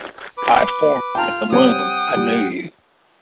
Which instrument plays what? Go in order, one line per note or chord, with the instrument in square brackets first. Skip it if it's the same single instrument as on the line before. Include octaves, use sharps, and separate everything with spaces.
[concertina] B4 D6
[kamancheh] F4 F6 [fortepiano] G5 A5 A#5
[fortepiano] G3 C4 C#5 [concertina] F#5 G5 [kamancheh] D#6
[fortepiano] G3